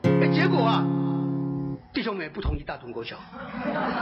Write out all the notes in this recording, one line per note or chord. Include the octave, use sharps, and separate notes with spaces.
C#3 F3